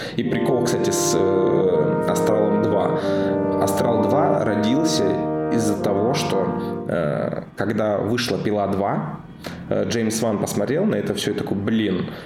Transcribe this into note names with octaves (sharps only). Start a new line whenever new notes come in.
G2 D#3 G3 D4 F4
G#2 F3 C4 D#4 A#4
G2 D#3 G3 D4
D#2 D#3 A#3 D#4
G2 F3 A#3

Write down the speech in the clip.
И прикол, кстати, с э, Астралом 2. Астрал 2 родился из-за того, что э, когда вышла Пила 2, э, Джеймс Ван посмотрел на это все и такой, блин,